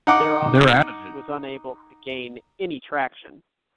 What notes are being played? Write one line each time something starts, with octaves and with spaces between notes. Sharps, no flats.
D#4 F#5 D6